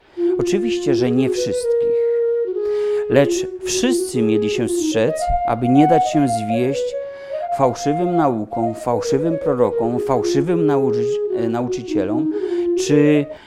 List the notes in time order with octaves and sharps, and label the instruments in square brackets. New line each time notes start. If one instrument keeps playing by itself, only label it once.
[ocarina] F4
F#4
F4
F#4
G#4
G#4
F#4
B4
B4
A#4
F#4
G#4
F4
F#4
F#4
F#4
F4
F#4
G#4
G#4
F#4
F4
D#4
C#5
D#5
F5
F5
F#5
D#5
F5
F5
C#5
B4
C#5
D#5
F5
F5
F5
F5
D#5
B4
A#4
B4
D#5
C#5
B4
B4
A#4
G#4
F#4
G#4
G#4
F4
G#4
F#4
F#4
D#4
D#4
G#4
F#4
F4
F4
F#4
A#4
C#5
D#5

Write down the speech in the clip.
Oczywiście, że nie wszystkich lecz wszyscy mieli się strzec, aby nie dać się zwieść fałszywym naukom, fałszywym prorokom, fałszywym nauczy e, nauczycielom, czy